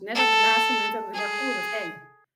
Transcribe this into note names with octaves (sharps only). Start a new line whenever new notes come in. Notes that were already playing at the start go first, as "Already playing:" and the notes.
A4
G#4